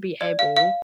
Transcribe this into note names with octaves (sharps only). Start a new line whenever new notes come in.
D5
F5
F5